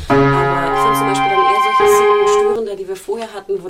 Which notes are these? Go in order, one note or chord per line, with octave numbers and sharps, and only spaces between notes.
C#3
G5 C6
G#4